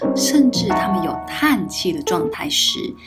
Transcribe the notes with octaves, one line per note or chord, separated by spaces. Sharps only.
G3 C4 C#4 D#4 A#4 C#5
A#2 F3
D#4 E5 F#5 A5 A#5 C#6
A4